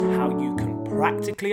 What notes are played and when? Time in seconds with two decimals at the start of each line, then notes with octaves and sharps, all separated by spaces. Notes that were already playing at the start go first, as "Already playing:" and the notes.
Already playing: F#3 A3
0.22 D4
0.56 A2
0.91 G#3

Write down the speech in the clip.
how you can practically